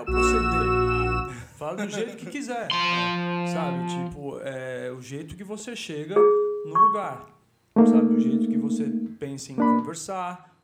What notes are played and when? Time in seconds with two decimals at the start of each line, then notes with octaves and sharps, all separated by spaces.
0.06 A#1 F#4 E6 E7
2.71 F3 C6
6.16 G#4
6.75 C#6
7.76 A3 A#3 D#4
9.58 A#3 D4 B5